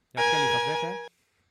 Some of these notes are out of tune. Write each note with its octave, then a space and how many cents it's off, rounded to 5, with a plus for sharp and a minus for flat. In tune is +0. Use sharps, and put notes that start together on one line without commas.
A#4 +35 G#5 +0